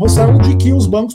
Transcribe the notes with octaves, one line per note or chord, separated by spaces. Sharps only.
F2
C#3
A2
F#2